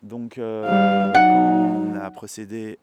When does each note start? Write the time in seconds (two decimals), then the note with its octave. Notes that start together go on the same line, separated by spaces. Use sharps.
0.65 G3 F5
1.15 F#3 D#4 F#5